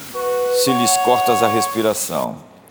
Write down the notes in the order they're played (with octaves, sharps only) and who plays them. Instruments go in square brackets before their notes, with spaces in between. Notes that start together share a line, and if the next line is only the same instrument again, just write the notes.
[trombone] F#4 [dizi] B4
[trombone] C#5 [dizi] F#5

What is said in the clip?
Se lhes cortas a respiração,